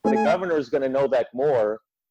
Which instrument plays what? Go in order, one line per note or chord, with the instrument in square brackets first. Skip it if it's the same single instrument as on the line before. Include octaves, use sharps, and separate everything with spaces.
[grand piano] A3 [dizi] G#5
[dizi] G#5
F5